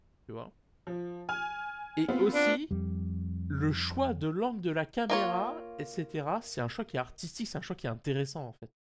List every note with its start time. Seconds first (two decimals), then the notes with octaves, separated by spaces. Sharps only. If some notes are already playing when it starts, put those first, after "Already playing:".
0.87 F3
1.29 G#5 F6
2.08 B3 C4 F4
2.34 D4
2.71 F2 G3
5.10 A#3 F4 C#5